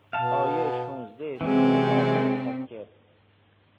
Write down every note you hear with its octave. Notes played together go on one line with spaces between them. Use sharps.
B2 F5 A5
C3 E3 F#3 G#3 C4 C#4